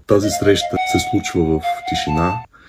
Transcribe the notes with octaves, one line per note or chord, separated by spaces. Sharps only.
C#5
D#5
F5
D#5
F5
F#5
F5
F#5
A5